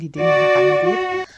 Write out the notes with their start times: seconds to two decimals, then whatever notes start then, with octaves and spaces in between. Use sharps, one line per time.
0.20 F#4 D5
0.84 F#4